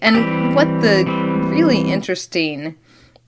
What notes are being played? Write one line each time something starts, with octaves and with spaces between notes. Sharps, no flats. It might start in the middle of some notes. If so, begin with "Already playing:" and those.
A4
E3 G3 C4 G4
E3 G3 C4